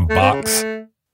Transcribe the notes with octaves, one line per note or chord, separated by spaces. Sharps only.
A3
C4
C#3
A3